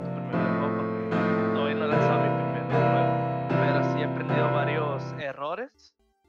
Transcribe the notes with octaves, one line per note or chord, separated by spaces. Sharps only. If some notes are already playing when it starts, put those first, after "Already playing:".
Already playing: C3 F3 A#3 D4
A2 F3 A3 C4 D#4
A2 F3 A3 C4 D#4
C3 E3 G3 A#3
C3 E3 G3 A#3
C3 E3 G3 C4 F4
C3 E3 G3 C4 F4